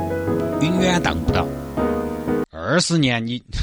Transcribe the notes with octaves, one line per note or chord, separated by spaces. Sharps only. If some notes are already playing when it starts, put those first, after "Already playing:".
Already playing: F#1 F#2 E3 G#3 B3 E5 G#5
B4
F#1 F#2 E3 G#3 B3 G#4
E4
D#4
E4
C#2 C#3 G#3 B3
C#2 C#3 G#3 B3
D#2 D#3 G#3 B3 D#4
D#3 G#3 B3